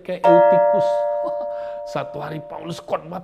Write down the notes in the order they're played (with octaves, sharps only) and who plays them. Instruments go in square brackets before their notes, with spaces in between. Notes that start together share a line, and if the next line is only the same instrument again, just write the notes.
[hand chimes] D5 F5 A#5